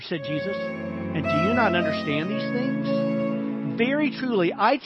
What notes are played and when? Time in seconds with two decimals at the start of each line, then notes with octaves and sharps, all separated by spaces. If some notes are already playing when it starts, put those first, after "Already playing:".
0.18 F#2 E3 A3 C4 C#5
1.25 E5
1.78 D#5
2.31 C#3 E3 A3 C#4 C#5
2.84 C#5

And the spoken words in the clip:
said Jesus. And do you not understand these things? Very truly, I